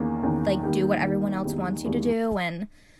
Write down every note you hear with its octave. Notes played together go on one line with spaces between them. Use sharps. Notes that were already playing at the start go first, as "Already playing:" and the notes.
Already playing: E2 D#3 A#3 C#4
E2 D#3 A#3 C#4
D#3 G3 A#3
D#3 G3 A#3
E2 D#3 G3 A#3 D#4
E2 D#3 G3 A#3 D#4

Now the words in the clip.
like do what everyone else wants you to do and